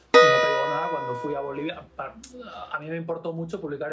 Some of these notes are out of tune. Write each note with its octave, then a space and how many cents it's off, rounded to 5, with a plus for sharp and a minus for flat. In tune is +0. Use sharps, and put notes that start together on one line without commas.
B4 -20 D#5 +0